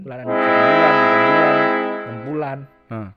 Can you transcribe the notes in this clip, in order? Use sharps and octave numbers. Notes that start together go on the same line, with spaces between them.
G#3 C4 D#4 E4